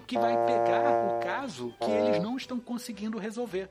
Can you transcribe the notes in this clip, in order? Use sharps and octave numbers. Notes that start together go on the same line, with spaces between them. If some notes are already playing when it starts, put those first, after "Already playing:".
A#2
A#2
G#2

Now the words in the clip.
que vai pegar o caso que eles não estão conseguindo resolver.